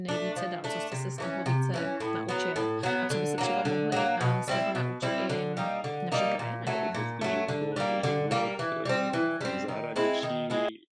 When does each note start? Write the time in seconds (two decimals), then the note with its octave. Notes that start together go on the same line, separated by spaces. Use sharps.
0.08 A3 D4
0.36 F3
0.64 A3 D4
0.92 C3
1.18 E3 A3 C#4
1.46 C3
1.74 E3 A3 C#4
2.00 A2
2.28 F#3 B3
2.56 A2
2.83 F#3 B3
3.10 D3
3.38 F#3 A#3
3.65 D3
3.92 F#3 A#3
4.21 B2
4.48 G3 C4 E4
4.75 B2
5.02 G3 C4 E4
5.30 D3
5.57 G3 A#3 D#4
5.84 D3
6.12 G3 A#3 D#4
6.39 A#2
6.67 F#3 A3
6.95 A#2
7.21 F#3 A3
7.48 D3
7.76 G3 A#3
8.03 D3
8.31 G3 A#3
8.59 E3
8.86 G3 C4
9.13 E3
9.41 G3 C4
9.68 D#3
9.96 G#3 C4 E4
10.23 D#3
10.50 G#3 C4 E4